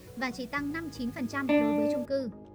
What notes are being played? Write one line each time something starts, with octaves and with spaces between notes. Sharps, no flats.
D4